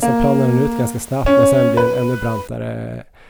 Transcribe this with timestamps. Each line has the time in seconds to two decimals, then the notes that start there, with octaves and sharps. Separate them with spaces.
0.02 A#3
1.26 C#4
1.77 B4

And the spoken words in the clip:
sen planar den ut ganska snabbt men sen blir den ännu brantare.